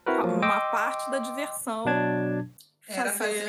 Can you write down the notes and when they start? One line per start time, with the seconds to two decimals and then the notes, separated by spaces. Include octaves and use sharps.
0.06 C4 E4 F#4 A#4 B4
0.24 F3 F#3 A#3
0.42 D#5 G5 C6 D6 E6
1.85 B2 F#3 D4 A5 G#6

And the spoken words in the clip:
uma parte da diversão. Era fazer...